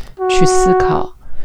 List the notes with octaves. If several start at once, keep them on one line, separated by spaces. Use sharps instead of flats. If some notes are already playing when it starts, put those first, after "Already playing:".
F#4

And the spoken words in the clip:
去思考，